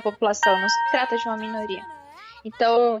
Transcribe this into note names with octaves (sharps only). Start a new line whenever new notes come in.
A#5 G6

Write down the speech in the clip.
população, não se trata de uma minoria. Então,